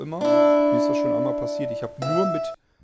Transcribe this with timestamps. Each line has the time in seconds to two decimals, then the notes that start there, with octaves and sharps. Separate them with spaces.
0.21 D4 E4
2.02 E5